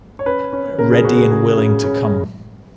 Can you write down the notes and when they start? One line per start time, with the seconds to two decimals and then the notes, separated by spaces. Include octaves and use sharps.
0.19 C#5
0.26 C#4 B4
0.53 C#4
0.78 C#3 A#4
0.92 G#4
1.04 C#3 F#4
1.18 G#4
1.31 C#3 G#4
1.57 C#3
1.84 C#4